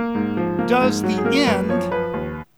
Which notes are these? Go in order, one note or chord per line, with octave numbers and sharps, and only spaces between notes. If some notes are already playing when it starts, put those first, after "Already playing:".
Already playing: A#3
G#2
F3
A#3
G#2
F#3
G#4
A#3 A#4
F#2 B4
F3 C#5
F3 B4
D#2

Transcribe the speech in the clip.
Does the end